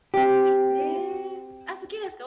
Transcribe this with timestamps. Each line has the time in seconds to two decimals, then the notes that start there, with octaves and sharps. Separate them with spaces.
0.14 C4 G4